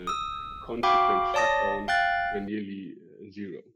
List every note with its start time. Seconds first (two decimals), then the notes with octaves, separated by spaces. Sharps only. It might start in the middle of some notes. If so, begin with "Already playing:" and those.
0.07 D#6 E6
0.83 F#4 F5 G5 B5 D6
1.34 C#5 D5 A5 D#6 A#6
1.88 F5 G5 F#6 A6